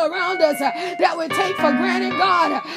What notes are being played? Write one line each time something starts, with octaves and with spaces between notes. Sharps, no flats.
F#5
F5
G4 C#5 D5
B3 D#4
C#5 D6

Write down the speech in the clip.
around us that we take for granted, God.